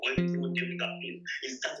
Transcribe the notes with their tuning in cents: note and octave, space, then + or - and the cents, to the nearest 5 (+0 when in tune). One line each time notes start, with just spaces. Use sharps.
F3 +5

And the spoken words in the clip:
going through difficult things. It starts